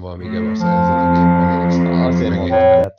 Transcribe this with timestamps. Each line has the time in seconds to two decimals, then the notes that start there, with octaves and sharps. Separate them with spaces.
0.19 A2
0.59 F2 F3
2.51 A2